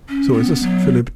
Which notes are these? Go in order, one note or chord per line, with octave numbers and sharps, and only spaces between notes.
C#4
B3
F#3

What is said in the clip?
so ist es, Philipp.